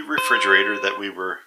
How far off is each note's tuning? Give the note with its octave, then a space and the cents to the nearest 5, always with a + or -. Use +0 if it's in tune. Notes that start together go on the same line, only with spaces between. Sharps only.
C5 -20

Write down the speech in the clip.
refrigerator that we were